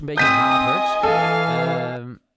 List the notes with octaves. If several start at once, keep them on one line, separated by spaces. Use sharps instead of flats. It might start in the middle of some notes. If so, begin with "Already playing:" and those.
C4 D#5 G#5 D#6 G6 B6 D#7
E3 A4 F5